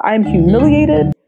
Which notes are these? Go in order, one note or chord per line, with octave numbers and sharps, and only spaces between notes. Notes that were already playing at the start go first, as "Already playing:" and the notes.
D2 D3 G#3
E2 B2 G#3 C#4
D3 F#3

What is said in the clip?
I am Mhm. humiliated.